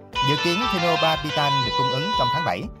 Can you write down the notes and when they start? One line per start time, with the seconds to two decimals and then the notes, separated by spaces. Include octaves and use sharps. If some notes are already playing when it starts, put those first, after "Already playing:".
0.16 B4
0.38 A4
0.61 G4
0.78 F4
0.96 C5
1.30 B4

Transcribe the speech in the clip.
Dự kiến phenolbarbital được cung ứng trong tháng 7,